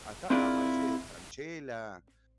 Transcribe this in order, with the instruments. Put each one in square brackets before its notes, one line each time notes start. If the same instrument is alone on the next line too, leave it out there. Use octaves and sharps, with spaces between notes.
[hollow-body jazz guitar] C4 D4 E4 F4 G#4 A#4